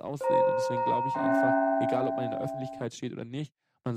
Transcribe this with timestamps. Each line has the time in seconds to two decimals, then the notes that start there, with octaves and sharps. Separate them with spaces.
0.21 C5 A#5
0.77 A#5
1.14 C#4 E5 G5 C6